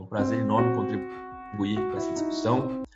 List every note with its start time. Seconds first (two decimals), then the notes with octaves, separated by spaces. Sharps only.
0.19 C4
0.58 F#4
1.76 F#4
1.96 E4
2.16 D#4
2.57 C4